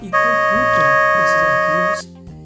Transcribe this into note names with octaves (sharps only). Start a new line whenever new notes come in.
C#5 D#5